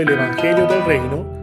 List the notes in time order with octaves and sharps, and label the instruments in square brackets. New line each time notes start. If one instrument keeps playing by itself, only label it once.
[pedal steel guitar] B3 G6
[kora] F3 [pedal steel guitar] D#5
[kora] B3
G3 B4 D5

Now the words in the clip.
el Evangelio del reino